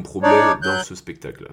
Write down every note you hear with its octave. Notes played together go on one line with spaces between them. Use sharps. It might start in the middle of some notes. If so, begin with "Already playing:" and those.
D4 D#4 C#5 D5
F#3 F#6 G6